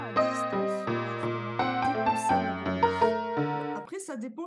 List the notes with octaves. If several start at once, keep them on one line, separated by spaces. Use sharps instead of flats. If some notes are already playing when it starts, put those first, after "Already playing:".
Already playing: A#2
C4 D#5
G3
A#2
A#2
C4 F#5
G5
A3
A5
F#2 G5
F#2
A#4
A3 A#4
D3